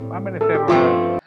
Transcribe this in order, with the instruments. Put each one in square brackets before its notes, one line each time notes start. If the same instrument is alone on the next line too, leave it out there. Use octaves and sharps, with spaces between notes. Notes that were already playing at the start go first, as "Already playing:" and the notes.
Already playing: [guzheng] A2 G3 C4
[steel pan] A4
G4
[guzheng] G2 F3 A3 C4 [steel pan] F4